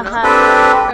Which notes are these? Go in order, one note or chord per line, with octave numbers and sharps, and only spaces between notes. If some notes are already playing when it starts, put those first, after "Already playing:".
C4 D4 G4 A4 B4